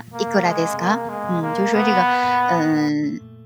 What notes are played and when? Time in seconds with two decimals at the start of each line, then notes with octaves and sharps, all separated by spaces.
0.13 A#3
0.45 G#3
0.78 A#3
1.09 G#3
1.42 A#3
1.74 B3